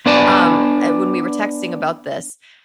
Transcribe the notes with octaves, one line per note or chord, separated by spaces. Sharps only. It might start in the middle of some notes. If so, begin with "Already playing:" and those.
B3 D4 B4 D5 G#5 A5